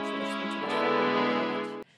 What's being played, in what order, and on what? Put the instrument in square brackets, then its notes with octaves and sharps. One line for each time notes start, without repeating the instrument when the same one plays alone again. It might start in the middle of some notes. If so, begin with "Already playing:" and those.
Already playing: [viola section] G#3 C#4 E4
C#5
D3 G#3 B3 E4 A4
G#4